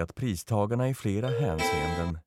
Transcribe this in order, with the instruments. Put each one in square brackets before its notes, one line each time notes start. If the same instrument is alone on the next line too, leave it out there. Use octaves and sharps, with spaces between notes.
[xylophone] A#4 C#5
[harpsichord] C4 E4 [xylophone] A4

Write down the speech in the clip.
att pristagarna i flera hänseenden